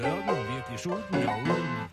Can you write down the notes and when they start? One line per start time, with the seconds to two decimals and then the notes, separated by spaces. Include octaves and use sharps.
0.03 C#4 A4 G5 B6
0.28 G4 A#4 C5 D#5 F#5
0.89 C5 D5
1.13 A1 D3 F#3 B3 C#4 F#6
1.27 F#5 A5 B5 A#6
1.45 E3 F3 B3 A4 B4 C5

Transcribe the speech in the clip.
ørken, virkelig sulten og uden